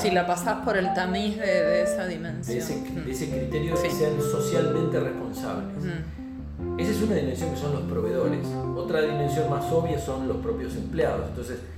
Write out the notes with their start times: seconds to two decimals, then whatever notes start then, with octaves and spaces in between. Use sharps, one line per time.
0.02 F3 F5
0.22 F3
0.43 C4
0.63 F3
0.84 A3 G5
1.04 A4
1.12 F5
1.25 A4
1.39 D5
1.46 A3
1.66 A3
1.86 A3
2.07 A3
2.28 C3
2.48 A3
2.69 C4
2.90 C2
3.10 C4
3.30 D2 C5
3.52 F4
3.72 F4 C5
3.92 G3
4.12 C3 A4
4.33 G3
4.54 C3
4.74 F4
4.95 C4
5.15 C4
5.36 C4
5.57 G3
5.76 D3
5.98 D2
6.18 C4
6.39 D2
6.59 F2 F4
6.80 C4
7.00 F2
7.20 F2
7.41 C4
7.61 F2
7.82 F3
8.03 F3
8.23 C3 D4
8.44 C3
8.50 C4
8.64 F4
8.85 A3
9.05 F4 F5
9.26 C3
9.47 F4
9.67 C3
9.88 D2
10.08 C4
10.29 D2
10.50 C4
10.70 D2
10.90 D2
11.11 D2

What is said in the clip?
Si la pasás por el tamiz de, de esa dimensión. De ese, de ese criterio de que sean socialmente responsables. Mm. Esa es una dimensión que son los proveedores. Otra dimensión más obvia son los propios empleados. Entonces,